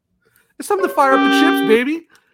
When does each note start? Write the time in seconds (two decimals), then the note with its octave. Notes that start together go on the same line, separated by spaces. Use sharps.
0.79 G4 C#5
1.12 C#4 G4 A#4 D6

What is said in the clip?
it's time to fire up the chips, baby.